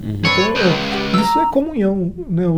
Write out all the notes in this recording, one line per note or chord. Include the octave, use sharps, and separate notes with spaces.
C4 D4 B4 C#5
C#2
G4 F#5
A#5 E6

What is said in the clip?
Uhum. Então é, isso é comunhão, né?